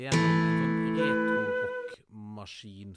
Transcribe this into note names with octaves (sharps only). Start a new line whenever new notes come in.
E3 A3
B4